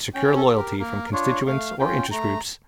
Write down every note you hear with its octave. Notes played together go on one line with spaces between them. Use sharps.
C#4 G5
A4
G4
A#4
A#3 A#4
D4 F4 C#5
A3 F5
C#4 F4 G5
A3 A#5